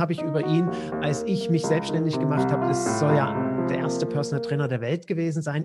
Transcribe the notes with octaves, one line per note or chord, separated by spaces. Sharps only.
D#4
F#4
D#2
D#2
A#3
A#3
C#2
D#3
C3
C2
F4
A2
C#2
C3
F3
A#3
A#3
A#3